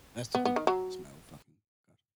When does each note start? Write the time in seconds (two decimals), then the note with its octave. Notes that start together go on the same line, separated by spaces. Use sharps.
0.35 B3
0.45 B3
0.56 D#3
0.67 F#3